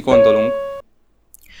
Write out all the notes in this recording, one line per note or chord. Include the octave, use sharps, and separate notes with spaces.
C#5